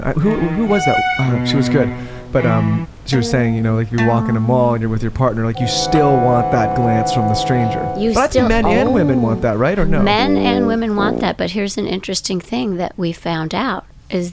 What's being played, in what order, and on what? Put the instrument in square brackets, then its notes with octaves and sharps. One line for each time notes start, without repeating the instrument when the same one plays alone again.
[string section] D#3
F#5
B2
E3
[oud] A#3
A3
[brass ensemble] C#2 D#3 E3 B4 C5 F#5
[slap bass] F#2 A2 C#4 [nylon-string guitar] D5
[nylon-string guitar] B2 A3
[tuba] G3
G2
A#1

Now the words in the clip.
I, who who was that? Uh, she was good, but um, she was saying, you know, like if you walk in a mall and you're with your partner, like you still want that glance from the stranger. You but still- men and women Oh. want that, right? Or no? Men and women want that, but here's an interesting thing that we found out is